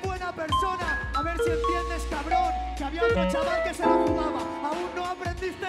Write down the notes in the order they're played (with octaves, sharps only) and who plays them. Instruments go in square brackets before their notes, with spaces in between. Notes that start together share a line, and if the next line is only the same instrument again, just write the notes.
[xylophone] C6
G#6
E6
A#4
C#6
F#5
[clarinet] A#4
F#3
C#5
E5
[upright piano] C4 E4 F4 G#4 A5